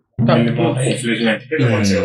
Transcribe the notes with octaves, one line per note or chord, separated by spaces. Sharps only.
B2 D3 A3 A#3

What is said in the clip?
Tá. ele morreu, infelizmente. O que é que aconteceu?